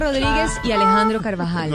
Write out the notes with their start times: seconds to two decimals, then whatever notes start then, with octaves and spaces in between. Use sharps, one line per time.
0.22 A3
0.48 B5
0.74 A4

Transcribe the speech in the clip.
Rodríguez y Alejandro Carvajal.